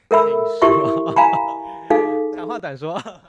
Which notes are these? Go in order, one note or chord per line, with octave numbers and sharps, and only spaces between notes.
A4 A#4 E5 B5 E6
E4 G4 A#4 E5 C6 C#6
F5 G#5 A#5 B5
D#4 G#4 A4 F5